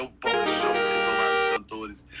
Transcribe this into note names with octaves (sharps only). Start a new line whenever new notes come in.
A#4
A#2 G3 A#3 F4 G#4
D#4 G4
F4 G#4
G4 A#4